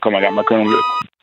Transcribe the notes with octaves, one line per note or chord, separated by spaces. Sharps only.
A4
B5 D#6